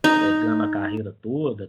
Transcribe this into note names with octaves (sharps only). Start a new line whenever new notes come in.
D#4